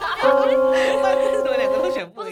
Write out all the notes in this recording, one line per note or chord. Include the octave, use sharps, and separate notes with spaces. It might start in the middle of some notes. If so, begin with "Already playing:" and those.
C4 C#4